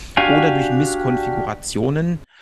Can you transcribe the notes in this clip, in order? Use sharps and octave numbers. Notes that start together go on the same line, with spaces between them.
D4 F#4 G4 F5 G#5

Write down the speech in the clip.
oder durch Misskonfigurationen,